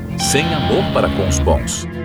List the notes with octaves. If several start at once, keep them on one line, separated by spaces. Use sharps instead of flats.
C#2 G5